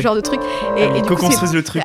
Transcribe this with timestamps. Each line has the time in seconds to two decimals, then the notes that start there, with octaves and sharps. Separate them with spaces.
0.23 D2 D4 E4 C5 C#5
0.61 A#2 G#3
1.25 A2 F4